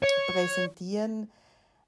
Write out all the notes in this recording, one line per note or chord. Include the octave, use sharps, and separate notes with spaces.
C#5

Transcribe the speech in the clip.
präsentieren,